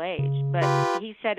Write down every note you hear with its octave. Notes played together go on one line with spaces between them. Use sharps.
C#3
F4 G4 B4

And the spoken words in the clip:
age but he said